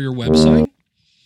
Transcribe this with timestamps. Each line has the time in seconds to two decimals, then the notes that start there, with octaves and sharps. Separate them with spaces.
0.25 D#2